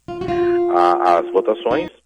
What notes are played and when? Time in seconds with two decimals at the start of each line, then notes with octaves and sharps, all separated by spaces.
0.08 F4
0.21 F#4
0.28 F4
1.71 D#4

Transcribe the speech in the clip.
a, as votações,